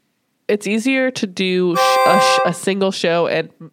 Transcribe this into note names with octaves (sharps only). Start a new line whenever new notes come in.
G4 C5 D6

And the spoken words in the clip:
It's easier to do sh- a, sh- a single show and